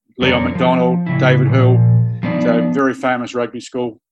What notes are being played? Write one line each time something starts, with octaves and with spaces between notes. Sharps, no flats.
F2 D3 D4 A#4 C#5
F3
A2 C#3 E4
A#2 F3
F3 B3 D4 D#4